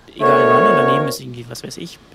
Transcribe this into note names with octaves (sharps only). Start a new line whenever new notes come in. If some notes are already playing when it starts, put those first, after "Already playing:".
D2 A3 B3 A#4 C#5